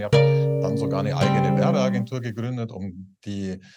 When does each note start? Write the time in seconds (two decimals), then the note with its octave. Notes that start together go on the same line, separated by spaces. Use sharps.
0.13 C#3 A#4 D5
1.21 G3 C4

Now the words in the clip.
Ihr habt dann sogar eine eigene Werbeagentur gegründet, um die